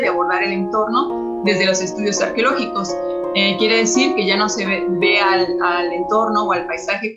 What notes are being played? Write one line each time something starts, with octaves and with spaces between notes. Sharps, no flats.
F3 G#5
G#3
F4
A#3
F#3 C#5
D#4
F3 C5
F4 D#5
F3 C#5
D#4 C5
D#4 F4
D#4 F#4
F3 A#4
F3 F4
F#3 F4
F#3
C#4
F4
F#3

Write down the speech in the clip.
de abordar el entorno desde los estudios arqueológicos. Eh, quiere decir que ya no se ve, al, al, entorno o al paisaje